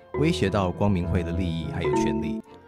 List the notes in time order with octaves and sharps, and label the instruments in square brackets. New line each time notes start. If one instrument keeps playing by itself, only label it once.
[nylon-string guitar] E2 [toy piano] F#4
[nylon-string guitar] E3
E3
E2
E3
C#3
[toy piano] F#4
[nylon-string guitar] A3 [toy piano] E4
[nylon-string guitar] A3